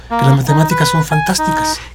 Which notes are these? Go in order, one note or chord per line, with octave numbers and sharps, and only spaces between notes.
A#3
D#4
B4
G#5
D#4